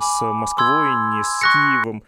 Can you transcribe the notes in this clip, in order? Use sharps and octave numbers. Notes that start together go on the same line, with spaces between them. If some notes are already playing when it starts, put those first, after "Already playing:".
Already playing: G#5 B5 D6
C6 E6 G#6
C#6 F#6 A#6 C#7